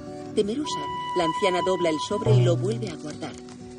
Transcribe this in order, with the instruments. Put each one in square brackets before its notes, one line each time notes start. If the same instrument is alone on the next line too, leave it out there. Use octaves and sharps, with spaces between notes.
[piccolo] B5
[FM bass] B2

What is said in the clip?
Temerosa, la anciana dobla el sobre y lo vuelve a guardar.